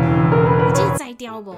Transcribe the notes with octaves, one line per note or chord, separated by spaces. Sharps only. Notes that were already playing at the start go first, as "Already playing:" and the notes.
Already playing: E1 E2 C#3
A#4
B4
B4
C#5